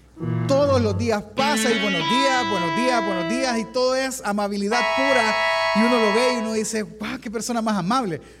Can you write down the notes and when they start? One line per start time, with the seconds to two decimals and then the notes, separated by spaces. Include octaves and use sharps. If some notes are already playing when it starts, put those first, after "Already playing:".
0.19 A#2 E3
0.63 G2
1.39 A3
1.70 C#4
2.01 E4
4.72 E5 G#5 A#5 B5 C#6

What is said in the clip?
Todos los días pasa y buenos días, buenos días, buenos días, y todo es amabilidad pura. Y uno lo ve y uno dice, wow, qué persona más amable.